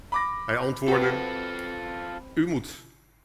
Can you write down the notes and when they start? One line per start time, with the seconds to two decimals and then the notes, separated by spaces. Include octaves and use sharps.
0.12 B5 D6 A#6
0.88 C4 F4 F#4 A4 B4